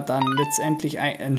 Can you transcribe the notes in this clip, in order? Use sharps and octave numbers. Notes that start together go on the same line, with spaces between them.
A#5
D#6
F#6
B5
A5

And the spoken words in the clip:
dann letztendlich ein,